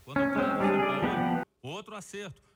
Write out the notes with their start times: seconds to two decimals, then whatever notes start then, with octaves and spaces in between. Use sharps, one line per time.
0.16 C#4
0.36 G#3 C4
0.60 G3 D4 G#4
0.80 G#4 D5
1.02 F3 B3 F#5 G5